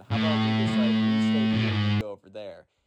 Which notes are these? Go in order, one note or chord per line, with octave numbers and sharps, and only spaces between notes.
A2
A2
A2
G#2